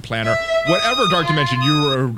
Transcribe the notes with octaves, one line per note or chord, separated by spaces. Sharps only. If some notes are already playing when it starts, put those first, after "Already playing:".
E5
D#6
F4
D#6